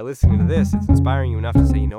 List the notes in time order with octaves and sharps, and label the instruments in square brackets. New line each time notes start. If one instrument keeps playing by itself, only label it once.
[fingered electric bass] F2 C#3
G3
F3
G3
G#3
F2 C#3 C#4
C#2 C#3 C#4
C4